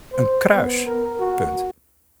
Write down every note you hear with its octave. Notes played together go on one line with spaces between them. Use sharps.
C5
B3
A#4
F#4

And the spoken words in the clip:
Een kruispunt.